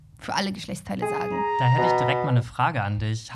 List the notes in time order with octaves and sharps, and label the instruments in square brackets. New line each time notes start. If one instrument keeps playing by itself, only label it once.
[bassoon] G#4
[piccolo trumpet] A#5
[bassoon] B2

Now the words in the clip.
für alle Geschlechtsteile sagen. Da hätte ich direkt mal eine Frage an dich.